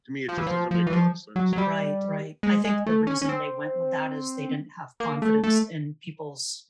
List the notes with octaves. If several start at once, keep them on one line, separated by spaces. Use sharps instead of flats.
F3
E3
F3
F3
E3
F3
F#3
F#3
G3
G#3
G#3
A3
C#4
C#4
C4
A#3
A3
A3